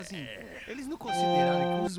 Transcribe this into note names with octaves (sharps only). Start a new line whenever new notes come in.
F3 G5